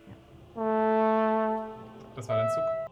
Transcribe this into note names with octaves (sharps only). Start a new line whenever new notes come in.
A3
E5